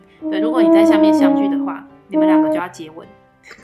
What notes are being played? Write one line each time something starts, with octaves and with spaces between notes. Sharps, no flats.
D#4
E4
D#4
C#4
D#4